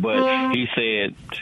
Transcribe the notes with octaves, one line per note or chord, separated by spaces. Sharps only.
C4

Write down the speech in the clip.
But he said